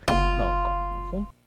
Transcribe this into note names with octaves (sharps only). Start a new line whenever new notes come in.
F#1 F4